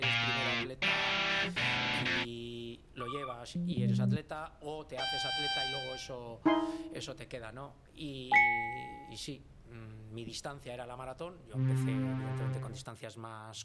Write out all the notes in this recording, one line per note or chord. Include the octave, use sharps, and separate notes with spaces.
A#2
E3 G3
D2 B2
F2
D6
F3
B2 G3
G5
D#4 E4 G#5 C6
G#5 B6 C#7
C3